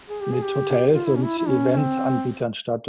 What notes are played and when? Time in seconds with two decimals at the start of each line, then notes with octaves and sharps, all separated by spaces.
0.08 G#4
0.22 G4
0.33 G#4
0.43 G4
0.93 F4
1.07 E4
1.16 C#4
1.24 E4
1.38 E4
1.48 C#4
1.73 C#4
1.77 C4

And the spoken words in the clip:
mit Hotels und Eventanbietern statt.